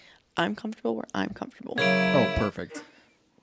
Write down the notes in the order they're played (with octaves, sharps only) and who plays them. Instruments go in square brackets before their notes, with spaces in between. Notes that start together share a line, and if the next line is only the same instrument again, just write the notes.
[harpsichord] C#3 A#3 [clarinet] F#3 [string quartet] E4 [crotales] G#6 D7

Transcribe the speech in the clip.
I'm comfortable where I'm comfortable. oh, perfect.